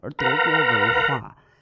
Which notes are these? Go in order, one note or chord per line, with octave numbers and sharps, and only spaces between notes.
A#4 B4 F5 F#5 A#5